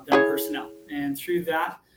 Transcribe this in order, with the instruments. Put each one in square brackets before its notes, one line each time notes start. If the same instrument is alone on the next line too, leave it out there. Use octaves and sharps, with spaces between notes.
[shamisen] E4 G#4 C#5